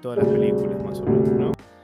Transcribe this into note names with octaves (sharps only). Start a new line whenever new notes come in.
D2 C3 G3 G#4
D2 C3 G3